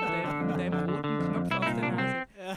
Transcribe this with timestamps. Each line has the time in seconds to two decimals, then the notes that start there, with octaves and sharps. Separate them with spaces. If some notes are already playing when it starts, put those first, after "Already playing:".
Already playing: A4
0.09 E3
0.24 D3
0.40 F2
0.56 F2
0.72 D3
0.88 D3
1.04 D3
1.19 F2
1.35 F2
1.51 C2 E4
1.62 E4
1.66 A#2 D#4
1.82 C2 D4
1.98 C2 C4